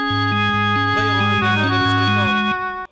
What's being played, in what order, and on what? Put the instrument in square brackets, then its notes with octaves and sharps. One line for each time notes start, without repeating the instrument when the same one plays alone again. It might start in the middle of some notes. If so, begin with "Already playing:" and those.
Already playing: [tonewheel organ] C#4 [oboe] G#4
[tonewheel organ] G#2
G#3
G#2
C#4
G#2
G#3
[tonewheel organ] G#2 [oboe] F#4
[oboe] D#4
[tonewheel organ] C#4
[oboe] F#4
[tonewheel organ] G#2
G#3